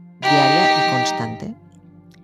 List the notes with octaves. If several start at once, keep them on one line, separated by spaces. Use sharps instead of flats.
D#4 G4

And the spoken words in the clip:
diaria y constante.